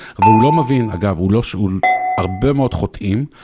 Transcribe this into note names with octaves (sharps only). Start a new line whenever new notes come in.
A5
F#5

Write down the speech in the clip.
והוא לא מבין, אגב, הוא לא, הוא, הרבה מאוד חוטאים